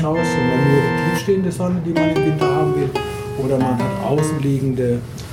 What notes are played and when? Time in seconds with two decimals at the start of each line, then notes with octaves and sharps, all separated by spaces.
0.15 E3 B3 A#4 C5 A5 C6
1.97 D#4
2.16 G4
2.41 F#4
2.95 G#4
3.60 A2
3.80 G3
4.18 D#3